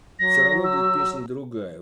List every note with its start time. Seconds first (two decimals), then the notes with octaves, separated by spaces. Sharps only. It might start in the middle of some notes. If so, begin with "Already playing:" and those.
0.19 F#3 A#6
0.64 E6